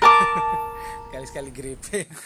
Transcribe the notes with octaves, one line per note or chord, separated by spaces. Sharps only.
A#4 A5 D6